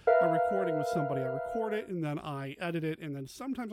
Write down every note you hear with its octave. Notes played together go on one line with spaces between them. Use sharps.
A#4 B4 E5 F5 F6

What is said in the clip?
a recording with somebody, I record it and then I edit it, and then sometimes